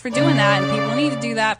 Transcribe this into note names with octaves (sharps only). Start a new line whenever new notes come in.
C#3 D5